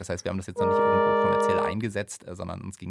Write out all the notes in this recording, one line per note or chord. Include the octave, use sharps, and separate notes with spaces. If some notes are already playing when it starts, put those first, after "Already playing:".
G#3 A#4 D5